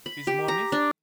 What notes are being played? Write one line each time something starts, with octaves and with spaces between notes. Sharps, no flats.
B5
G4
A#5
D4